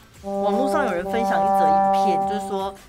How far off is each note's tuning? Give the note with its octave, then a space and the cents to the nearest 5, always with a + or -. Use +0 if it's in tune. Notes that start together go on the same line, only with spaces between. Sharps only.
G3 +20
G3 -10